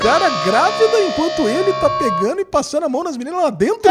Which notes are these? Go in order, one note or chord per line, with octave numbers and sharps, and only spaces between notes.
C#5 D#5